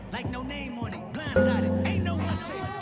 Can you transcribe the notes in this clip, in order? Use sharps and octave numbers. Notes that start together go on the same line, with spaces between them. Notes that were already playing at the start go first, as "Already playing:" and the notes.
F#2 G#3 B3 C5